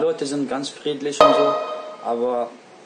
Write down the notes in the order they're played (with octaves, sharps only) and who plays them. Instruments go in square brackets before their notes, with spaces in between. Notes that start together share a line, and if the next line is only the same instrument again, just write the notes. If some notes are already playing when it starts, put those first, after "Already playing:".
[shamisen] D#5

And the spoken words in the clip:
Leute sind ganz friedlich und so. Aber